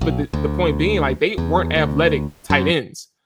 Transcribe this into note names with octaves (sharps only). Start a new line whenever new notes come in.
B1
D2
E2
D2
F#2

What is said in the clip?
But the, the point being, like they weren't athletic tight ends.